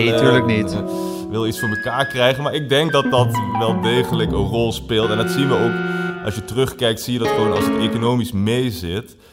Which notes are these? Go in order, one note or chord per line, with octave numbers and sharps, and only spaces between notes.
E4 D#5
F#3 E4
G#6
G6
B3
A#2
B5
G5
F#3
A5
A#4
E3
C2
F3 F#4
A3 G#4 C#5 D#5
A#3 C#4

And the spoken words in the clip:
Nee, natuurlijk niet. En, uh, wil iets voor elkaar krijgen. Maar ik denk dat dat wel degelijk een rol speelt. En dat zien we ook, als je terugkijkt, zie je dat gewoon als het economisch meezit.